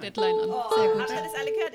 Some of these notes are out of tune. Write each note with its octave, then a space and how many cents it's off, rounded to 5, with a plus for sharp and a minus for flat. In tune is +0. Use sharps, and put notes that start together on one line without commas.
A4 -15
A4 -5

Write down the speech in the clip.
Deadline an. Oh, Sehr gut. Habt ihr das alle gehört?